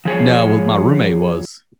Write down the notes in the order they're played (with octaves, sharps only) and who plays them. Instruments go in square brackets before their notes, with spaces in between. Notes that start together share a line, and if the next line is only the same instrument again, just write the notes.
[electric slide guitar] F3 G#4 C#5